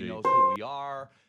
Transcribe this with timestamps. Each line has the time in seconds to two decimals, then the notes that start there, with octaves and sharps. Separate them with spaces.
0.25 C5